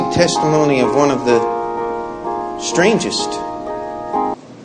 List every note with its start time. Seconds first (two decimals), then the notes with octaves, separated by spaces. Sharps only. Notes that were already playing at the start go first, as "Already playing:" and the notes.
Already playing: G#3 C4 F4
0.35 G#3 D#4 G#4 C#5
0.82 G#3 D#4 G#4 C#5
1.29 A#3 F4 A#4
1.77 A#3 F4 A#4
2.24 A#3 F4 G#4
2.72 A#3 F4 G#4
3.19 D#4 G#4 D#5
3.66 D#4 G#4 D#5
4.13 G#3 C4 D#4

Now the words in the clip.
the testimony of one of the strangest